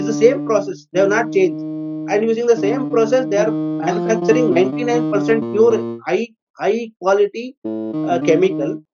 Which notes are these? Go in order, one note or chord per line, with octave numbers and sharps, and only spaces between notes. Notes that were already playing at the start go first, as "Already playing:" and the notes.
Already playing: D3
D#3
D#3
D3
D3
D#3
F3
D#3
D#3
F3
F3
D#3
C3
C3
D3
D#3
D3
A#2
A#2
A2
D#3
C3
D3
F3
D#3